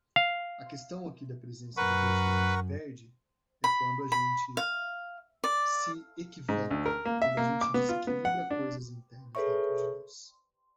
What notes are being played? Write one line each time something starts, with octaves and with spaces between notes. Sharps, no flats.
F5
F#2 A#4 B4 F#5 C#6
B5
B5
F5
D5
G#2
D2
A#4
A#3
E5
A#3
D6
B3
F4
B3
F#5
D4
G#4 A4 B4 C#5 E5 C#6